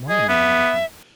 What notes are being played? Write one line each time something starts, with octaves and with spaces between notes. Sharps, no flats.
G#4 D#5
B3 E5